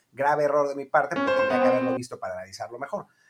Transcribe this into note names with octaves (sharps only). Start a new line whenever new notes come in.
C#4
C5
C5
B3
C4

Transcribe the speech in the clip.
Grave error de mi parte, porque tendría que haberlo visto para analizarlo mejor.